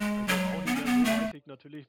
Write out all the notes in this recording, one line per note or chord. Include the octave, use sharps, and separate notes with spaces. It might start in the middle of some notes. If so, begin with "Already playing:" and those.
Already playing: G#3
F#3
B3
C#4
B3
A3